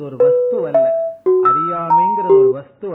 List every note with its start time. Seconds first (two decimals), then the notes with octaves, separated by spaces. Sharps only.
0.20 B4
0.74 E5
1.26 F#4
1.45 E6
1.90 A#5
2.30 G4